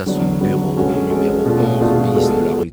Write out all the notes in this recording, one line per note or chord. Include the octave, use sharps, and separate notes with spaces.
D3 F#3 B3 D4 F#4
D3 F#3 B3 D4 F#4
G#3 C#4 F#4 A4
G#3 C#4 F#4 A4
B2 A3 D4 F4 G#4
B2 A3 D4 F4 G#4
G#3 B3 F#4 A4